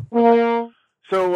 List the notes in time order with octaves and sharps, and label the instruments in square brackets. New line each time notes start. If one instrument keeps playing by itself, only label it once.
[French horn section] A#3